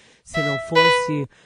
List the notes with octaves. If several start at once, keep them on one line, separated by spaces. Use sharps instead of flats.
E5
B4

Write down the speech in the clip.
Se não fosse